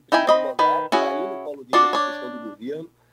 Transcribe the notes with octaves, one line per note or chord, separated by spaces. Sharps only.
D#4 E4 G5 G#5 B5
C4 D#5 B5
D#3 B4
C#4 E4 F#4 G#4
D4 F4 F#4 D5
D4 C#5